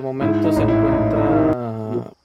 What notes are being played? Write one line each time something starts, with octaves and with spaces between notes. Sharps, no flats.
G#2 E4
D#4
A1
E4
A1 D#4
D#4
D#3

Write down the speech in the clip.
momento se encuentra